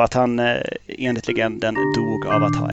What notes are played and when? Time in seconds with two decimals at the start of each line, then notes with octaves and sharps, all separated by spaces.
1.05 A#6
1.28 F4
1.75 D3 D4 G4 A#5 A#6
2.30 A#2 D#3 D4 D6 G6 C7